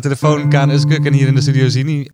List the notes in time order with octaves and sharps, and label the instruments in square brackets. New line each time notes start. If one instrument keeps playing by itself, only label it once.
[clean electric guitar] D3 C5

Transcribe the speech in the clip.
telefoon Kaan Özgürk en hier in de studio Zini